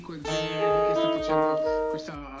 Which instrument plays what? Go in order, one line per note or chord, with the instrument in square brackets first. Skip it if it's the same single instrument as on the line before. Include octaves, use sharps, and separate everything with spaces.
[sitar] D#3 A4
[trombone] G#4
[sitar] D#4 [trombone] E4
[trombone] D#3
A#4